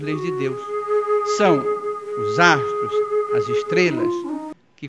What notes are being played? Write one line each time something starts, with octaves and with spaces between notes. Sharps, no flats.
G#4
F#4
G#4
G#4
D#4
F4
C#4
D#4